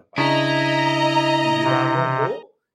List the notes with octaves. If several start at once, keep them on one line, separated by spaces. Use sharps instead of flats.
C#3 D4 E4 D#5 A#5
C3